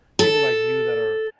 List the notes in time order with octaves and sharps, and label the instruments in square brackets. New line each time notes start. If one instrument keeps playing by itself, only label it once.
[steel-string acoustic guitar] A4